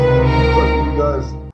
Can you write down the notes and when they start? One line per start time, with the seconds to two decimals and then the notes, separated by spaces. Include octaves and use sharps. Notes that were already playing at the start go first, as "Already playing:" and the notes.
Already playing: C#2 C3 D#3 B4
0.25 A#4